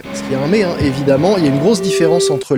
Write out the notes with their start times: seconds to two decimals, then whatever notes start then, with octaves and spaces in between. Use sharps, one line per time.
0.05 F#3 G#3 C#4 C#5
0.76 F3 C4 B4
1.16 F3 A3 D4 F#4 C5 E5
1.76 G4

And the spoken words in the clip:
parce qu'il y a un mais, hein, évidemment, il y a une grosse différence entre